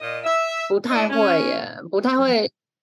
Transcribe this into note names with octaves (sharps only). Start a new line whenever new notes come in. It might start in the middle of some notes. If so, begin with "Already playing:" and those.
A#2 D#5
E5
D4 E4 D5 D#5
C#4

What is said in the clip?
不太会耶，不太会